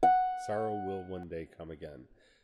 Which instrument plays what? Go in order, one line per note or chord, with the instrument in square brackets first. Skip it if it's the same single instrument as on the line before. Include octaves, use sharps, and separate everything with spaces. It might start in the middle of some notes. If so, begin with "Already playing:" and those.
[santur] F#5